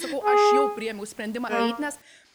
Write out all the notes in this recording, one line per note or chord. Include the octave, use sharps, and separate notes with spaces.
G#4
A#3